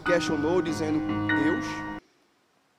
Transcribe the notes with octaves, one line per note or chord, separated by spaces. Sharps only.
D#3 D#6 F#6
G#2
D#3
G#2
D#3
G#2
D#3 F#6 A#6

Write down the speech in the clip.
questionou dizendo: Deus,